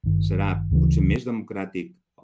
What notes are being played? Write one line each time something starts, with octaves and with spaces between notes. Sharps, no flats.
G#1 G2 D#3
D2 C#3 E3